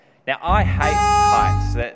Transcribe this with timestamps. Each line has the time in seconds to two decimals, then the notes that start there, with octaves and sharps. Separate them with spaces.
0.48 C2 F#2
0.82 G#4
1.37 G1 D3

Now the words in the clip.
Now, I hate heights,